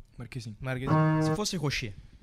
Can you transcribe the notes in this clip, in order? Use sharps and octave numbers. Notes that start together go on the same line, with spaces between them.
D#3